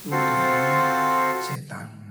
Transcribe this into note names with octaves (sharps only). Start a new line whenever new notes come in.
C4 F4 F#4 A4 C5